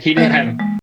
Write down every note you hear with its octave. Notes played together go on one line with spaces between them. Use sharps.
E3 A#3
G#3